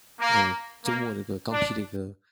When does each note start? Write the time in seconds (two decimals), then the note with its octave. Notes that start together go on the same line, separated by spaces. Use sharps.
0.20 A#3
0.86 A#3
1.52 D4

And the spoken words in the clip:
呃周末这个钢坯的一个